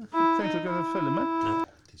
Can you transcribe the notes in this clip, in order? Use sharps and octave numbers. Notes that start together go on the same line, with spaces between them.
E4
D#4
E4